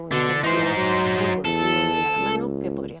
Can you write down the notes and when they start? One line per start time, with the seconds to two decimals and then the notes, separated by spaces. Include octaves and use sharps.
0.12 B2 D3
0.44 E3 D#4 C5
0.77 F#3
1.45 E2 A4
2.17 C#2